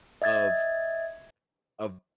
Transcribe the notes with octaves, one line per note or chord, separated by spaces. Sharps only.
D#5 E5 G#6 A6